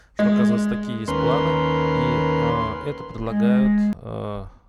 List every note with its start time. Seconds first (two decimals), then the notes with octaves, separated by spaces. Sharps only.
0.19 G#3
1.08 D#2 C#4 A#4 B4 C6
3.30 G#3